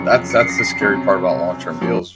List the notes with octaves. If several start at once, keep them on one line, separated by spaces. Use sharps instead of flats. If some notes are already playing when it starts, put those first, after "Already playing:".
Already playing: F2 C#3 F#3 C#7
C#7
C7
A#6
C7
C3 F#3 C#4
F3 A#3 C#4